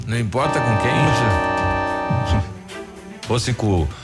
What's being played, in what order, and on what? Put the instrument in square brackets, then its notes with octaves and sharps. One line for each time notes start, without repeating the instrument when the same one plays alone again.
[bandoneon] F#2 D#4 D5 G5 A5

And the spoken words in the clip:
Não importa com quem. Fosse com